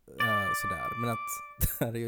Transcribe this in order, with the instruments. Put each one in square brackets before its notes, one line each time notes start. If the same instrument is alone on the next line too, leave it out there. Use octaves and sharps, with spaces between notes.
[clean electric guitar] D5 [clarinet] D6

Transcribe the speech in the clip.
Eh, sådär. Men att, där är ju